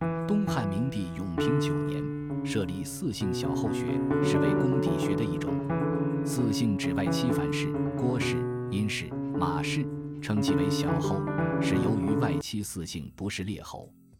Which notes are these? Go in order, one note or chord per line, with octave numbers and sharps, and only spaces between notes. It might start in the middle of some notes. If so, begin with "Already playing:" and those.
E3
E3
D3
C#3
B2
C#3
B2
C#3
D3
F#3
D4
G3
F#3
D3
E3
D3
C#3
C#3
E3
D3
C#3
C#3
C#3
E3
D3
C#3
C#3
C#3
C#3
B2
C#3
D3
C#3
D3
E3
D3
G3
D4
E3
C#3
C#3
B2
C#3
C#3
D3